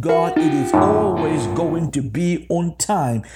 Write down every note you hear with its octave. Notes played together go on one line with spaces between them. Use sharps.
F#4 A#4
D#4 F4 G4
F#2 A2 D3 D#4
B2 F4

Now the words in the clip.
God, it is always going to be on time.